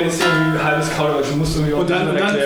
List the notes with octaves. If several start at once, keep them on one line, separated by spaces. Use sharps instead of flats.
E4 F4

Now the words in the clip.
redest hier wie ein halbes Kauderwelsch. Du musst irgendwie auch Und dann, und dann, erklären.